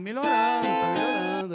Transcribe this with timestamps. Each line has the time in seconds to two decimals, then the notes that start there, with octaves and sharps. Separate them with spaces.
0.23 E4 B4 E5 A5
0.62 C4 A4 B4 F5
0.96 D#4 G#5